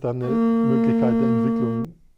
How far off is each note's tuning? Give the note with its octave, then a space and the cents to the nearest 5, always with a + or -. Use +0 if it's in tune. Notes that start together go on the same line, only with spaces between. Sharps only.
A#3 -30